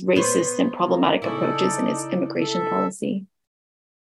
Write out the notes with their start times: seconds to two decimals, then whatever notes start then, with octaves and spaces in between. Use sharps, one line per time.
0.16 B3 C5 C#5
0.79 A#3
1.22 C#3 D#4 E4 A4 D5
2.39 A4 E5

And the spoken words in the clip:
racist and problematic approaches in its immigration policy.